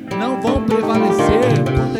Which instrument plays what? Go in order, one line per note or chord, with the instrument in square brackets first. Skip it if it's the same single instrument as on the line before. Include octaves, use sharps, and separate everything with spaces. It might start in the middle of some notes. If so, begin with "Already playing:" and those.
Already playing: [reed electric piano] C4 D#4
[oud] G3
[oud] A3 [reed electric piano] A#3 D4
[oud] A3 [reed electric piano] A4
[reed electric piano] D#4 G4
[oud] G3
[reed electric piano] F4
G4
[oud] D#3 [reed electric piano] D4 F4
[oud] A#2
C3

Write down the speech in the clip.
não vão prevalecer contra